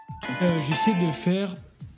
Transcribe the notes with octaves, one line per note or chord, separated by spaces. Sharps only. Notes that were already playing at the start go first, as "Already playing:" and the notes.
Already playing: A5
G#3 D4 F4 B4
A3 C4 F4 A4 A5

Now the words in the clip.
euh, j'essaie de faire